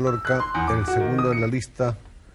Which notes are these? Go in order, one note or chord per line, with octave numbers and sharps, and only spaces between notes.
E6
F#6
C6
E2
D6
F#4
D#3
D#6
C#7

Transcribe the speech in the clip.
Lorca, el segundo en la lista